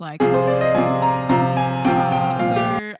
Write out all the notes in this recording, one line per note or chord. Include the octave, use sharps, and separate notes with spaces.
C3 F3 G#4
C5
D5
D#5
C3 F3 G#5
A#5
C3 F3 A#5
G#5
C3 F3 G5
G5
A#2 F3 F5
G4